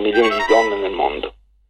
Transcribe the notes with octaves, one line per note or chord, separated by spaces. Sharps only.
G5
C#6
E5
A#5
B5